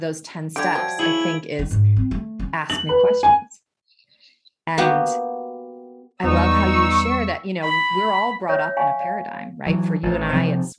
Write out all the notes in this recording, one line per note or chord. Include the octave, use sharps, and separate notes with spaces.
D3 G3 G4 G#6 D7
F3 F#3
E4 G#4 C#5 F#7
D#4
G#2
C4
A3
C#4
F#7
B4
G#5
A#3 B3 F#4 G4
E2 G3 B3 D#4 C#6 E6
B5
C#5 E5
F5 G#5 C#6
F5
E3 F#3
A1
C3 F3 C4